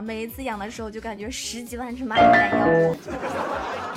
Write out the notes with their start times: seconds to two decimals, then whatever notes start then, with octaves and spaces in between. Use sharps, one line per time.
2.15 A#1 D5 F5 G7
2.33 A6 B6
2.52 A#1
2.65 E3